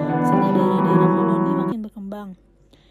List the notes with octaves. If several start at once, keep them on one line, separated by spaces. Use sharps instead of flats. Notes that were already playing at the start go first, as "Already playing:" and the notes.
Already playing: B2 D3 E3 D4
B3
G3
F#3
E3
F#3
E3